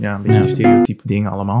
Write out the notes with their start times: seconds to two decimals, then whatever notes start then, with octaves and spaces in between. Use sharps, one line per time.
0.28 C#3 F#4
0.64 B3 F4